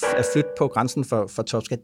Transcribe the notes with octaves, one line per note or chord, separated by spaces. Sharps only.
A#4 B4 C#5 D5 G5 G#5